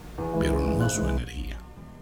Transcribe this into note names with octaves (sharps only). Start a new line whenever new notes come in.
E2
E3 G#3
E2
E3 G#3
G#1 F#6
E3 G#3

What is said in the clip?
pero no su energía.